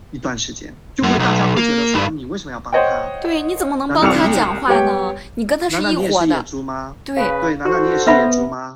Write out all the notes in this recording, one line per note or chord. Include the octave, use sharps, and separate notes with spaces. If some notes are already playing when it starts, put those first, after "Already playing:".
F#2
B1
A#3
G2
C5 C#5 D#5 F#5 G5
C2 D5 C#7 F7
G3 B3 G4 C#5 G5
C#3 B4 F5
D4 F#4 A4 C5
B3 B4 E5 B5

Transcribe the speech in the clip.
一段时间就会，大家会觉得说你为什么要帮他？对，你怎么能帮他讲话呢？你跟他是一伙的。野猪吗？对对，难道你也是野猪吗？